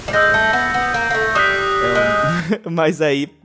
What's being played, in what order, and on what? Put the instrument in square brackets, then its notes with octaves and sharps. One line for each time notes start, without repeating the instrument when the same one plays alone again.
[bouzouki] G3
[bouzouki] G#3 [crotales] E6 G6 A#6
[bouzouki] A3
B3
B3
A#3
A#3
A3
[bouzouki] G3 [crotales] D#6 F#6 B6
[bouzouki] G#3